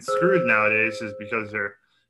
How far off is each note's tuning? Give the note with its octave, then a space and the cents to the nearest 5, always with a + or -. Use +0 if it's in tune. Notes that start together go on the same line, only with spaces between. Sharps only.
G#4 +0 C5 +0 E6 +0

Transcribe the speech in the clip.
screwed nowadays is because their